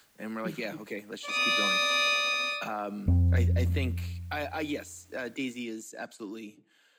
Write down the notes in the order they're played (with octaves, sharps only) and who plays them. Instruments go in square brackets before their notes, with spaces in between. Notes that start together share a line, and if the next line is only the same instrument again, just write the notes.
[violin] D5 D#6
[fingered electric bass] F2 C4